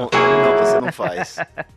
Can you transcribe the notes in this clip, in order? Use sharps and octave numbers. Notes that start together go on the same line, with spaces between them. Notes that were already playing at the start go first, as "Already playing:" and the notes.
F#3 A#3 E4 G#4